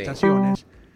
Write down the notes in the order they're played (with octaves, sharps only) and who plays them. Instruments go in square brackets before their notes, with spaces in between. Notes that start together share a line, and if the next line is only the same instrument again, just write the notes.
[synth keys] G3